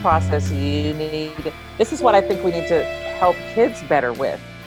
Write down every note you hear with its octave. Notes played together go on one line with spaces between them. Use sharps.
F#2
F4 D5
E5